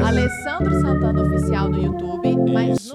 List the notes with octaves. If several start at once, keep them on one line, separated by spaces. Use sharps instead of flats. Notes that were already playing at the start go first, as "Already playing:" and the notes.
Already playing: E2 B2 G#3 B3
G5
F#5
D#2 D3 F#3 E5
D#5
D#5
A4
F4
C3 F3 A3 C4